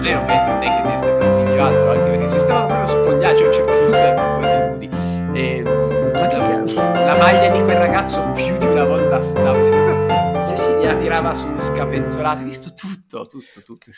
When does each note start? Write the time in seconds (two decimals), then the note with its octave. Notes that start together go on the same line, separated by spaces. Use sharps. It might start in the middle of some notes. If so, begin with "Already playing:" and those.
Already playing: C2
0.10 C3 D5 G5
0.29 F5 A5
0.47 C2 D5 G5
0.66 F5 A5
0.84 C3 D5 G5
1.03 C5
1.21 G2 C5
1.46 C5
1.59 D3
1.71 C5
1.95 F2 C5
2.21 D5
2.32 D3 C5
2.51 F5 A5
2.69 D2 D5 G5
2.88 A4 D5
3.07 D3 C5
3.25 A4
3.43 D2 C5
3.68 A4 D5
3.80 D3
3.93 C5 F5
4.17 D2 D5 G5
4.43 C5 F5
4.54 C3
4.92 F2
5.28 D3
5.65 D2 C5
5.91 C5
6.02 C3
6.15 C5 F5
6.40 A2 D5 G5
6.77 F3 D5 G5
6.95 C5 F5
7.13 G2 C5 F5
7.32 C5 F5
7.51 G3 A4 D5
7.69 C5 F5
7.87 C2 D5 G5
8.13 D5 G5
8.25 C3
8.37 C5
8.61 F2 A4 D5
8.80 C5
8.98 D3 C5
9.36 G2 C5
9.54 A4
9.72 D3 A4
9.91 A4
10.09 F2 F5 A5
10.34 D5 G5
10.48 F3
10.59 A4 D5
10.83 C2
11.22 C3
11.58 D2
11.95 C3